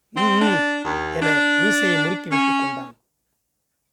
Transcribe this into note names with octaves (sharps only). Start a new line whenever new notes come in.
C4
D4
D#2
D4
C#4